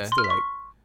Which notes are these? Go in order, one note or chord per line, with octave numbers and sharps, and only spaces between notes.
C6
F6
B6
C#6